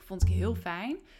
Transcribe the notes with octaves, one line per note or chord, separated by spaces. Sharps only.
F2